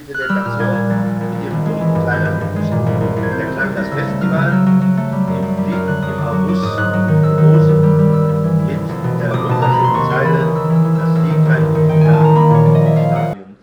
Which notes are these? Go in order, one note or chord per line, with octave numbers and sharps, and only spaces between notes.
F#6
F6
G3 E6
A#2 F6
A#2 G#6
A#2 G#6
A#1 A6
A#1
A#1
A#1
G#1
G#3
E3
G2
G#1 G6
G2
G2
G#3
A#2
C2
C2
C2
G#6
C4 G6
C4 G6
G3 A6
C2 A#6
C#3 E6
A3
F#3 F6
C#3
F6
F#3 E6
F#3
F#3
A3
G3
F#2
F#2
G3
F#2 F6
D3 F#6
F#2 D#6
D3 D6
F#3 C#6
F#3 D6
G#2 D#6
G#2 F#6
F#3
D#3
G#2 E6
D#3
G2
G2
G3
G3
G2 E6
G2
E3
E3
F1
F1
B2
F1
F1 D6 D#6
B2 A5
B2 A#5
B5
F1 C6
D#2 C#6
C#3 C6
E3 B5
E3 D#6
D#2 E6
E3
E6
E3
E3 E6
A1 E6
D#3
A1
G2
D#3
D#3 G5
A1 G#5
A5
D#3 A#5
A#3 B5
A#2 C#5
F3 D5
D#5
A#3 E5
F3 F5
F#5